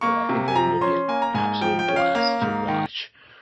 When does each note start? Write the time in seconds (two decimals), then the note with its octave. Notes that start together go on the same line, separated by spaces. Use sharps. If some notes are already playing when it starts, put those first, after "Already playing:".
0.01 A#3 C#6
0.29 C3
0.48 G#5
0.55 F3 A#5
0.81 C#4 C6
1.08 A#3 G#5
1.22 A#5
1.34 G#2 G#5
1.61 F3 G5
1.79 G5
1.88 C#4
1.96 F5
2.15 A#3 F5
2.42 G#2
2.68 D#3